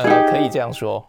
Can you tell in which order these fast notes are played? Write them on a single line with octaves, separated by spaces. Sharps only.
G#4 D#4 G4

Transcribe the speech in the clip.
呃，可以这样说。